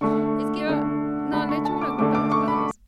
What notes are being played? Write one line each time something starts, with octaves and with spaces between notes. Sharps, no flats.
D3 A3 C#6
D3 A3
D3 A3 B5
C#6
A5
D6
D3 A3 D6
D6
C#6
B5